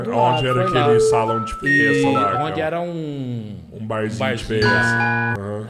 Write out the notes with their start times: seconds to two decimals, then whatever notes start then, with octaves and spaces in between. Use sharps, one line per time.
0.18 A5
0.33 F7
0.50 D#6
0.66 D#6
0.85 A4
1.12 A5
1.28 E6
1.66 A#6
1.89 A#4
2.04 G#5
2.15 E6
2.35 F#5
4.62 A#2 B5 F#6 G#6
5.00 G#5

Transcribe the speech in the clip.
do onde lado, era aquele lá. salão de festa E lá. onde era um. um barzinho, barzinho de lá. festa. Aham.